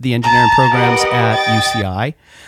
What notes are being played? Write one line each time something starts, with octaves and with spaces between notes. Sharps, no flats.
A5 A#5
G4 A#4 B4 D#5 F#5
D#5 G5 A6